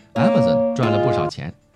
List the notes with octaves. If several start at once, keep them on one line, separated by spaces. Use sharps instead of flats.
A#3 C#5
G#3 F4